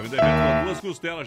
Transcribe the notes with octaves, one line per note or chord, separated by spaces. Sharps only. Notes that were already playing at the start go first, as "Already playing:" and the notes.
D#2 E5